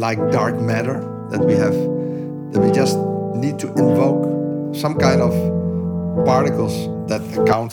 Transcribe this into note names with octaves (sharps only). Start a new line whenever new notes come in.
A2 E3 B3 E4
D3 F3 B3
A2 E3 G3
D3 F3 B3 D4 F4
F2 E3 A3
A2 E3 A3
A2 E3 A3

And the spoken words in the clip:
like dark matter that we have, that we just need to invoke some kind of particles that account